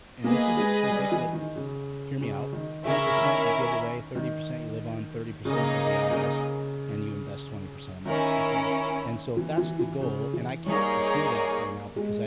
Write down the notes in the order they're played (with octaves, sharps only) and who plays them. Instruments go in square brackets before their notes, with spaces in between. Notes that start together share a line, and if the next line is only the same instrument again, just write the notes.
[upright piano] A#3 [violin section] G#4 B4 D#5 G#5
[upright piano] G#3
G3
E3
D#3
C#3
C#3
D#3
[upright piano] C#3 [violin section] C#4 E4 A#4 E5
[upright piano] D#3
D#3
[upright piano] C#3 [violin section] A#3 D#4 G#4 D#5
[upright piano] C#3
[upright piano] D#3 [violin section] C#4 E4 A#4
[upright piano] E3
E3
E3
C#3
E3
[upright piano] G3 [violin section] A#3 D#4 G#4 C#5
[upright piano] G#3